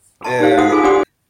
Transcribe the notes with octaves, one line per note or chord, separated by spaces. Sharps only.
A5
D#4 G4 C5 F5
D#4 F#4 A4 F#5 D#6
D#4 F4 G#4 A4 F5 G#5
D4 G4 D5 F#5 C6 D#6